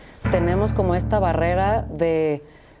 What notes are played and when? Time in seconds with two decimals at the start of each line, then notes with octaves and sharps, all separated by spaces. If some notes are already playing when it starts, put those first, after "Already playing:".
0.24 C#2 A2 G3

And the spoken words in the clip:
tenemos como esta barrera de